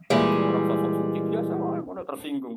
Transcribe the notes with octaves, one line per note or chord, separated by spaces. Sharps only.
A#2 E3 G3 G#3